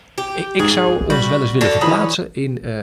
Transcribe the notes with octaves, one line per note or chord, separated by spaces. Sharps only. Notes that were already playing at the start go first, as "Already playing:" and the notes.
G4
G#2 G#4
G3 F#4
D3 F#4 A4
E3 C#4 B5 D#6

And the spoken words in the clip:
ik, ik zou ons wel eens willen verplaatsen in...